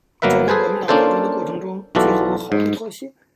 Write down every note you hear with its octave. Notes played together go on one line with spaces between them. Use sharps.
G1 F#3 A#3 A#4 B4 E5
G#4 A4 B4 C5 G#5
A#3 C#4 D4 F4 A4 C5
B1 E3 F4 F#4 A4 D5
G#2